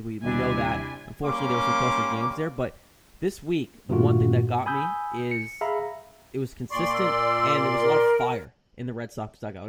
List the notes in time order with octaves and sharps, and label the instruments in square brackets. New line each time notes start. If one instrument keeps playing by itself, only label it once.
[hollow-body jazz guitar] D#2 G3 D#5 [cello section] C3 E4 G4 [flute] D4 [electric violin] G#5
[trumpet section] G3 A#3 C#4 C6 D6
[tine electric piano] G2 A#2 D#3 A3 F4 F#4
G#5 B5 D#6 E6 G6
C#7
G#4 E5 F5 A#5 B5
[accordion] A#2 D5 C6 [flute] C#6
[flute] E6
A#4